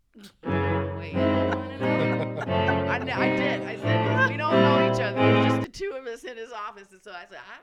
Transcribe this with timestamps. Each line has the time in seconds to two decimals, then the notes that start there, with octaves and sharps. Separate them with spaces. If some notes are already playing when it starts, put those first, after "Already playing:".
0.44 F#2 C#3 E3
1.12 F#2 D#3 G#3 C4 E4
1.79 A#2 G3 C4 D#4
2.47 F#2 C#3 F3 A3 C#4
3.14 B2 G3 C4 D#4
3.82 A2 F3 A3 D4
4.49 A#2 G3 C4 E4
5.16 A2 E3 G#3 C4